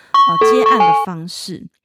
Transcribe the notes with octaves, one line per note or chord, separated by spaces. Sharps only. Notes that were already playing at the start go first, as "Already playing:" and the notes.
C#6
A4
C#6
G#5